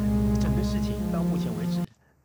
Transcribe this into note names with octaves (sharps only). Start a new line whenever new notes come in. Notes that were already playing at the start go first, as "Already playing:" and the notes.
Already playing: C2 A#2 G#3
D#2 F3
F3